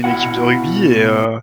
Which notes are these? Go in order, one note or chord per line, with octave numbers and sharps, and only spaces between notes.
B2 E4 F#4 F#5